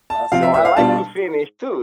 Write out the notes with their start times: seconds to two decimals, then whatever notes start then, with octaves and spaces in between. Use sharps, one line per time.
0.10 A5
0.32 C3 F3 C4 F5
0.43 E5
0.54 E5
0.65 F5
0.77 B2 G3 D4 F4 A5